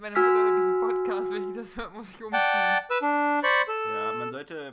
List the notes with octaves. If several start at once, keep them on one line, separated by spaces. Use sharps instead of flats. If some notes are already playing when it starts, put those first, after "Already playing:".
F#4 G#5 E6 F6 B6
D5 F#5 G5 A5
B4 E6
D4
C5 D5 B5 C#6
A4